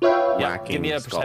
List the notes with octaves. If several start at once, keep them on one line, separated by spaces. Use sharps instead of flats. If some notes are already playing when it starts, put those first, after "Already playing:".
F4 B4 C#5 E5 F5 G5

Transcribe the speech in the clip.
Yeah. Give me a skulls.